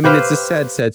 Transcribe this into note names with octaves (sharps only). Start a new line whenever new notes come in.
G4 B4 C5 F5